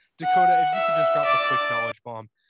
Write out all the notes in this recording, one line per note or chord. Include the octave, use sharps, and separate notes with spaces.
F#5
E5
D5